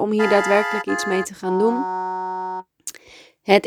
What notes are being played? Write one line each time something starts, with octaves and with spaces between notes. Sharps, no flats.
G#4 F5 A5 B5
F4 G#4
F#3